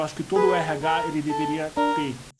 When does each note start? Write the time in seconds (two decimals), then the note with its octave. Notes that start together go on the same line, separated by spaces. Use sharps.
0.36 G#4 B4
0.84 A#4
1.30 A4
1.77 D4 A#4